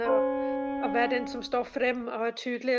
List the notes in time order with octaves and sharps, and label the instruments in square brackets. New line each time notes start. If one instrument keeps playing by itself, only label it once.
[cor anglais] C#4 [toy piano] C5 C6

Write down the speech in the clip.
og å være den som står frem og er tydelig.